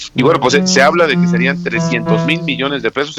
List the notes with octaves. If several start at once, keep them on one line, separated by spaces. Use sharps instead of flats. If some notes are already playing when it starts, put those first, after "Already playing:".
C#3
F#3
F3
E3
E3